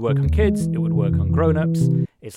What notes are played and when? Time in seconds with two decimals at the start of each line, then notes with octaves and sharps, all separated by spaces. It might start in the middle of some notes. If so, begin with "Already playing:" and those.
0.09 C#3
0.26 D#2
0.43 G#3
0.60 E3
0.78 E3
0.95 C3
1.11 F2
1.29 E3
1.46 E3
1.63 E3
1.81 C3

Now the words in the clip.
work on kids. It would work on grown ups. It's